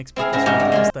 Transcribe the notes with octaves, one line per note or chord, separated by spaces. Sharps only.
C4 E4 G#4 F5
G#2 C#3 C4 A#4
G#2 D#4 F#4 G4 A#4 G5
G2
G#3 A#3 F4